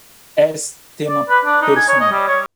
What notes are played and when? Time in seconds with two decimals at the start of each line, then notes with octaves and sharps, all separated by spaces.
1.08 D5
1.29 B4
1.45 D4
1.62 D#4
1.76 G#5
1.89 C#5
2.01 D#5
2.13 G3
2.28 C#5